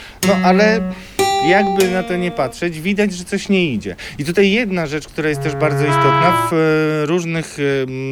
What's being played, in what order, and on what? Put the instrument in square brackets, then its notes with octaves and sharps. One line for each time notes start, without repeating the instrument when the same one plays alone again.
[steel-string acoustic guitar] F#3
G4
A#3
[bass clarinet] C#3
[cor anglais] E4
[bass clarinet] A#2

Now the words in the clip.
no ale jakby na to nie patrzeć, widać, że coś nie idzie. I tutaj jedna rzecz, która jest też bardzo istotna, w e, różnych e,